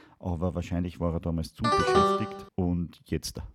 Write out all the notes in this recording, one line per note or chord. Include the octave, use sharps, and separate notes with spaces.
D4
G4
B4
F#4
G3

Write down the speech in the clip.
Aber wahrscheinlich war er damals zu beschäftigt und jetzt